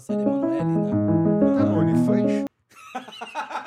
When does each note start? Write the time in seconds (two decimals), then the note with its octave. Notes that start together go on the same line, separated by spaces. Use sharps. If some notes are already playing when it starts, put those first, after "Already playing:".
0.09 G#3
0.26 C#4
0.42 E4
0.59 E3
0.75 G#3
0.92 G#2
1.08 E3
1.25 G#3
1.41 C#4
1.58 G#2
1.75 E3
1.92 B2
2.07 G#3
2.24 C#4